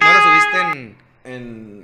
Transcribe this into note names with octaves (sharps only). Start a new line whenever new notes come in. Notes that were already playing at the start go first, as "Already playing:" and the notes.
G#4